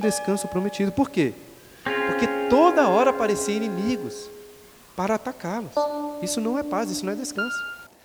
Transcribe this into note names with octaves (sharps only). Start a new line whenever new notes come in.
D5 G#5
C4 C#4 F4 G#4
D4
F6